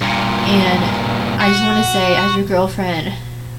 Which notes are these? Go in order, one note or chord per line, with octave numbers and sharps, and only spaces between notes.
G2 A#2
F#4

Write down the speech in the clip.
And I just want to say, as your girlfriend,